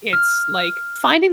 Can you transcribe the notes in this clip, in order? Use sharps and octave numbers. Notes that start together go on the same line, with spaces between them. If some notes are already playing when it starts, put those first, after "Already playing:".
F6